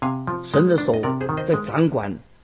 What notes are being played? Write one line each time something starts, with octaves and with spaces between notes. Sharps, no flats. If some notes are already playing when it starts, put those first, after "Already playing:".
C3 F5 G#5
F3
G#3
D4
D#5
C3 A#4 D5
G#4 C5
D#3
C5 D#5
G#3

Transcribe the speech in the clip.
神的手在掌管